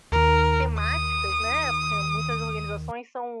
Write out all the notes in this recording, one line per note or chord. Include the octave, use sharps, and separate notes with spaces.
D#2 D#3 A#4
D#6